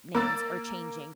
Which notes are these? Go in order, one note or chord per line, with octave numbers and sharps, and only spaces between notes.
A#3 E6 A6